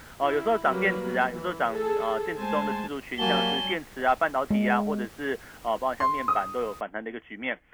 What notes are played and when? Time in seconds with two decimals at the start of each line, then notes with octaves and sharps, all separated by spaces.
0.23 E4
0.66 F#3 G3 A#3 F#4 B4
1.35 E3
1.73 G#4 A4
2.37 G#3 A3 C5 G#5 A5 C6
3.18 F#3 G3 A#3 F#4 G#5 A5 G7
4.51 G#3
6.00 C6
6.28 D#6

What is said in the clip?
哦，有时候涨电子啊，有时候涨啊电子中的次族群，像是电池啊、半导体啊，或者是哦包括像面板都有反弹的一个局面。